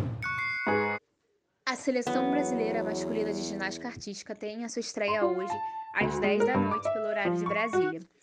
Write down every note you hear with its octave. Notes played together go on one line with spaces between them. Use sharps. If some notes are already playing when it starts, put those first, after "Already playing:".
C#6 F#6 C#7
C#6 C7
G#2 G#4 B4
E2 F#3 B3
C6
F4
A5
D2
G#3
A#4
G2
D6
E5
F3
C#6
F#4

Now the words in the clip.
A seleção brasileira masculina de ginástica artística tem a sua estreia hoje, às 10 da noite, pelo horário de Brasília,